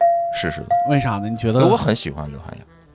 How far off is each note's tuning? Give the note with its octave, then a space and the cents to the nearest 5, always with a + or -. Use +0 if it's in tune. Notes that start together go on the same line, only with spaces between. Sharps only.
F5 -35
F5 +0